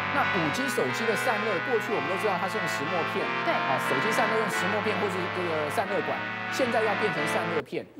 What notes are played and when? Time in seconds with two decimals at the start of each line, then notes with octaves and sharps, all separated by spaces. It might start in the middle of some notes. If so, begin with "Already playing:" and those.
Already playing: G2 D3 F#3 B3
0.22 B4 C#5
0.56 B2 G#3 B3
0.88 A#4 C5
1.86 A2 F3 A3 F4 G4
2.53 E4 F#4
2.86 G4 A4
3.19 C3 F3 A#3 F4 G4
3.52 D#4 F4
3.84 D4 E4
4.50 G#2 F3 A3 E4 F#4
4.83 D4 E4
5.16 D4
5.82 A2 F#3 B3 D#4
6.47 D4 E4
6.80 D#4 F4
7.13 A2 F3 A3 D4 E4